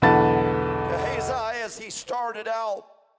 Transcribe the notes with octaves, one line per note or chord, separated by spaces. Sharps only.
B1 E2 D3 B4 A5 A6